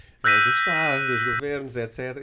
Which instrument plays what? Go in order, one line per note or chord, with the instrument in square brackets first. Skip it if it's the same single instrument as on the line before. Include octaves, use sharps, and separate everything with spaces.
[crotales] E6 F#6 G6 A#6 B6 D#7